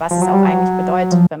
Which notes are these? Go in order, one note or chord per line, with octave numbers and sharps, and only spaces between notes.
F3
F#3
G3
F#3
F3